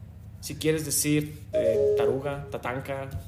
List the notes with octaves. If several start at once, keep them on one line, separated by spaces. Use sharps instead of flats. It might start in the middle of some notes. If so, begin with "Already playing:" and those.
D#5
C#5
G#4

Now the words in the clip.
Si quieres decir eh, taruga, tatanca,